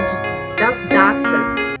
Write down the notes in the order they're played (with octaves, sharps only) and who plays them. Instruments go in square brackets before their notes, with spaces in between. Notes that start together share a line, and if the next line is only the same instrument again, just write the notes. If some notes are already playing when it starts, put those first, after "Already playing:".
Already playing: [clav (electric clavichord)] G#2 F4 [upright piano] C#5
[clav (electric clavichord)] G#4
F4
[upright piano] C#4 [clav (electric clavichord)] F4
[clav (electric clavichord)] A#3
G#4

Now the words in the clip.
de, das datas